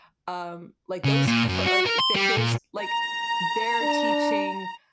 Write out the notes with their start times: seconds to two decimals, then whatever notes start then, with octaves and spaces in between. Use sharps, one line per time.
1.05 C#3
1.27 A#2
1.49 F#2
1.67 F#4
1.87 A#4
2.00 C6
2.16 G3
2.37 A#2
2.81 A#5
3.82 D4